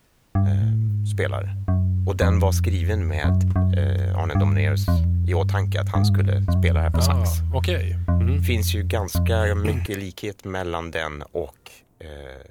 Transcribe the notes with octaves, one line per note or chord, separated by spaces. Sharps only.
G2
A2
G#2
G2
F#2
F2
F2
F#2
F#2
G2
F2
E2
F2
F#2
G2
G2
G#2
G2
F2
F#2
F2
E2
E2
F2
E2
F2
F2
F2